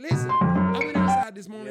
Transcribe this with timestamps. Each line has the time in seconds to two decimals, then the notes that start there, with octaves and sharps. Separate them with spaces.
0.11 B2
0.29 C6
0.41 F2
0.55 F#2
0.69 A#4
0.81 C#7
0.95 F#2
1.08 G5